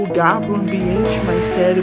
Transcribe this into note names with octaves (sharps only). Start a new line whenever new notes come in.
E3 B4
A2
A2
B1
A4
A2 B4
A2 A4
A2 F#4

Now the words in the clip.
lugar, para um ambiente mais sério,